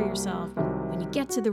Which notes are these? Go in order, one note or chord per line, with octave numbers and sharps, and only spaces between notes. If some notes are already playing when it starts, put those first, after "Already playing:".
Already playing: C2 C3 G3 A#3 F#4
C2 C3 D#3 F#3
F#4